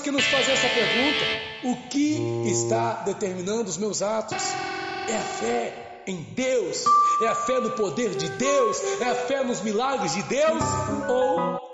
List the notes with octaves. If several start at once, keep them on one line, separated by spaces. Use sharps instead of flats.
A3 D4
A#2
F#4 G4
D6
G4
C#6
G4
B4
A3 A#3
D2 G2 C3 F#4 A5 D6
G#3 C#4 D4
C#5 F#6
G#5
F3 B3 C#5 B5 D#6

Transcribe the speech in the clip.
que nos fazer essa pergunta: o que está determinando os meus atos? É a fé em Deus? É a fé no poder de Deus? É a fé nos milagres de Deus? Ou